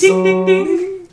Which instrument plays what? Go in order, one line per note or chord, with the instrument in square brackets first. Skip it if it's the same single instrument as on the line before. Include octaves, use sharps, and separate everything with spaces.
[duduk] F#3